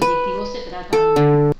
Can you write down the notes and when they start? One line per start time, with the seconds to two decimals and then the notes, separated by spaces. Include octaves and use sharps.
0.02 B4
0.93 A4
1.16 D3